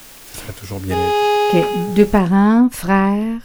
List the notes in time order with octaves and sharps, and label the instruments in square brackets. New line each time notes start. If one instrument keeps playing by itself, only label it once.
[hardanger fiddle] G#4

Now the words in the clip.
Ça toujours bien été. Deux parents, frères?